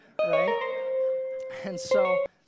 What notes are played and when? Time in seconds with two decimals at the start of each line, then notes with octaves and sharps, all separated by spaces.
0.19 D#5
0.33 C#5
0.48 A#4
0.61 C5
1.91 C5
2.05 C#5